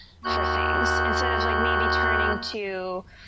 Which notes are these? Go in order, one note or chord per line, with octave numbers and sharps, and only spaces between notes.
D#2 F#4 F#6 G6